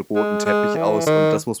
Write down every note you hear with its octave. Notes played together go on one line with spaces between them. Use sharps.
G#3
G#3
E3
D#3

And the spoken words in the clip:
roten Teppich aus. Und das muss